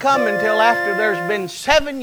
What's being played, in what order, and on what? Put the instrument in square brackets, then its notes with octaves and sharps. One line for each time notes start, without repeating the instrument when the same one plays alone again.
[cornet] F4 [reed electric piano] C5 D5 [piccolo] A6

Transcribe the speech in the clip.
coming until after there's been seven